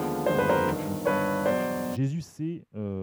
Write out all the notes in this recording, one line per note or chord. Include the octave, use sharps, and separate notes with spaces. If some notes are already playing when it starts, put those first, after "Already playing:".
Already playing: D#2 D3 F3 G#3 B3
D#2 D3 F3 G#3 B3 C5
B4
A#4 C5
G1 G2 D#3
G1 G2 D#3 B4 C#5
E2 B2 F#3 C5 D5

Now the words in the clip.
Et donc, Jésus sait